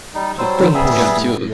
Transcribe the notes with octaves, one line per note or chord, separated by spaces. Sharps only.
G3 D#4
F#3 G3 C5 E6
G3 B3 G#4 E5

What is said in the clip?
Conteúdo.